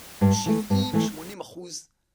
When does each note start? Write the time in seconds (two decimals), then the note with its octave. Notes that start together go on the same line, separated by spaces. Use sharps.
0.21 G2
0.46 E3 A3
0.70 G2
0.93 E3 A3